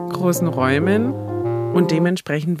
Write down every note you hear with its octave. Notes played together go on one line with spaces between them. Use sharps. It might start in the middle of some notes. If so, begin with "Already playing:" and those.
Already playing: F3
C#3
A#2 C4
G2
G#2 G3
A#2
G#2
F4
A#2
F3 G3